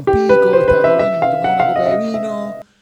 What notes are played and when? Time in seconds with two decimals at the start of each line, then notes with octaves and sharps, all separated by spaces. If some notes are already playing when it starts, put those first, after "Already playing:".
0.07 G4
0.29 B4
0.53 C5
0.68 B4
0.84 E5
0.99 E5
1.22 F5
1.44 F#5
1.60 F5
1.76 D#5
1.86 E5
1.91 D#5
2.14 E5